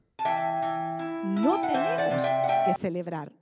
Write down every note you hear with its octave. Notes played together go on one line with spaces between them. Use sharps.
A5
E3 E5 G5
E3
E4
E4
A5
G5
F#5
E3 C5 E5
D5 F#5
C3
E5 G5
F#5
A3 E5 G5